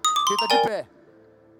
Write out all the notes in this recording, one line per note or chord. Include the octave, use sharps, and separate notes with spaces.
D#6
D6
C6
A#5
A#4 D5 G5 G#5